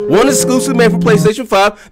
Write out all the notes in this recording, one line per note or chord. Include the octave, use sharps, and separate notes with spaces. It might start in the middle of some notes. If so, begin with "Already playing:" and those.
Already playing: G#3
C4
C#4
F3
F3
D#3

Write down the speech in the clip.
One is exclusive made for PlayStation Five.